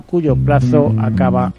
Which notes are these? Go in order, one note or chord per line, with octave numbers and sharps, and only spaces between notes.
C2
B2
A2
F#2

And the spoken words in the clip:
cuyo plazo acaba